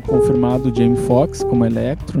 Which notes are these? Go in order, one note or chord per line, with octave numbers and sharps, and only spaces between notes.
A4
G#4
G4
G4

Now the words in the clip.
confirmados o Jamie Foxx como Electro,